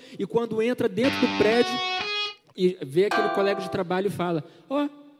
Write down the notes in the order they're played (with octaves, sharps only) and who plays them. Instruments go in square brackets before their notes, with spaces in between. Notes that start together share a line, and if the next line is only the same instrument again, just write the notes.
[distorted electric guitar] G2
F#4
G#4
[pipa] E3 F4 G4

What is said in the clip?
e quando entra dentro do prédio e vê aquele colega de trabalho e fala: Ó, oh,